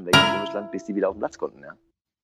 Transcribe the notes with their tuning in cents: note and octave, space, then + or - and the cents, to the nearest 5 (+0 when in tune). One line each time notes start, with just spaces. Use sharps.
E4 +20 A#4 +10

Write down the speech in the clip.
in welchem Bundesland, bis die wieder auf den Platz konnten, ja.